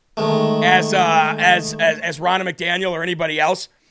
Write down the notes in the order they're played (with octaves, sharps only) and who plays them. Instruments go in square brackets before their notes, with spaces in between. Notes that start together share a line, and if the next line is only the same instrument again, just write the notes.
[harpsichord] D#3 G#3 A3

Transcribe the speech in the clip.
as uh, as as as McDaniel or anybody else.